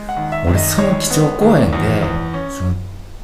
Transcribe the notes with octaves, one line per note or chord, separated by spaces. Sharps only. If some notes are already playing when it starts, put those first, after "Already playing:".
Already playing: G#3
F#5
D#2
E5
D#2
D#5
G#3 C#5
B3
D#2
E2
E2
C#4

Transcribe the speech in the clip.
俺その基調公園でその